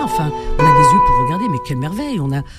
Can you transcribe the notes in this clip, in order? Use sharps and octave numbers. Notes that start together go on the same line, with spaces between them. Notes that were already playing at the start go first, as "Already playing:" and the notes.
Already playing: B2 A4
B4